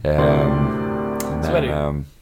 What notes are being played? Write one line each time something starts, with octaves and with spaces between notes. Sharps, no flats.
D2 A2 C3 A#4 D5 C6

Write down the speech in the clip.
Ehm, men, Så är det ju. ehm,